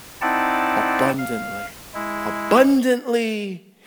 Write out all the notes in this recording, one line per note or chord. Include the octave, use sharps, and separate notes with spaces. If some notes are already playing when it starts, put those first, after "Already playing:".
C4 D#4 E4 D5 F#5 A5
F5
G#3 E4